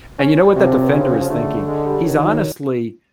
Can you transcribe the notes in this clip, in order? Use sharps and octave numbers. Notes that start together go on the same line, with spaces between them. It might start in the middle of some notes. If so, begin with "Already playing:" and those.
C#4
G3
C3 F#3
F3
F#3
B3
C#3 C#4
C4
F#3
F3
D3 A3
G#3
G3
D#3 F#3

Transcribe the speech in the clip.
And you know what that defender is thinking? He's honestly